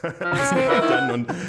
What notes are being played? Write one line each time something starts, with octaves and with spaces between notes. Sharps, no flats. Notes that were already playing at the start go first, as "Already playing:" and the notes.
F3
C#4
C4
A#4 B4 E5
D#3 E4
F#5